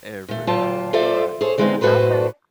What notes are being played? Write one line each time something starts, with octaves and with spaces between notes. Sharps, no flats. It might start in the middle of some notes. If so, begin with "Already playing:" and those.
A#2 A3
D2 A#2 F#3 F4 G5 A5
F4 A4 C5 D5 E5
G#4 A4 C5 C#5
D3 E3 G#3 B3 C4 D#4
F#2 A2 F#4 A4 B4 C5